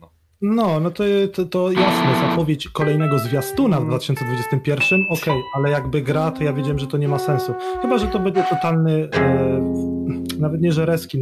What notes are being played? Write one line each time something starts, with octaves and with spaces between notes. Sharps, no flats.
F3 B3 E4 A4
G4
E5
G4
D#3
A4
E7
B5
C4
F#4
F#5
F2 C3 G#3 C5 G#5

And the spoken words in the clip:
No. No, no to, to, to jasne, zapowiedź kolejnego zwiastuna w 2021, okej, ale jakby gra, to ja wiedziałem, że to nie ma sensu. Chyba, że to będzie totalny, e, nawet nie że reskin,